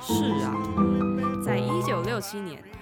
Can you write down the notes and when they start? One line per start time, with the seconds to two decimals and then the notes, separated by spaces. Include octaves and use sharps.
0.09 G#2 E3 A3 A#5
0.31 B5
0.54 C6
0.77 G2 E3 G3 B3 D6
1.01 D#6
1.23 D6
1.46 B2 G#3 B3
1.69 C6
1.84 C#6
1.91 C6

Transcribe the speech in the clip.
是啊，在一九六七年